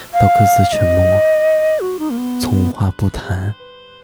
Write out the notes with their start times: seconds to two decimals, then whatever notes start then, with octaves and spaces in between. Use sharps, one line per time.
0.13 F5
0.69 F5
0.73 D#5
1.80 F#4
1.99 D#4
2.10 A#3
2.18 B3